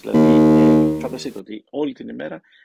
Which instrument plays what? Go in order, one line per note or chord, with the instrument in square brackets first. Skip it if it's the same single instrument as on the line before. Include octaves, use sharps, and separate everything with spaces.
[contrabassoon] D#2